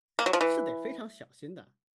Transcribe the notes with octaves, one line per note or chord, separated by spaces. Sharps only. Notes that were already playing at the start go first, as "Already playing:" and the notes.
A#3
F#3
F3
E3